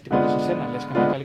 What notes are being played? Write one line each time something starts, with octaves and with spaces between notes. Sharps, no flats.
D3 G#3 B3 D4 F4
D3 G#3 B3 D4 F4